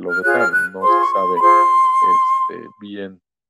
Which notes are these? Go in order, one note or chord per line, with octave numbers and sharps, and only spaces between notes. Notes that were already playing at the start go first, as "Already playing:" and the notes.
F6
F4 G#4 C#5 F#6
F6
F#6
F4 G#4 C5 C6
C#6
C6
B5
F4 G#4 C5 C6